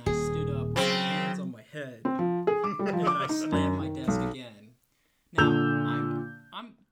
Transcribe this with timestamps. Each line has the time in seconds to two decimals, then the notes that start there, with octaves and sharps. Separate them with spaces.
0.06 D#1 A#2 G#4
0.76 C#3 F#3 C4
2.05 C4
2.19 F3
2.47 G#4
2.64 D6
2.79 G3
2.93 F3
3.07 D6
3.29 D#4
3.52 F#2
3.79 D#3
4.08 B1
5.38 A#2 D3 E6 G6 F7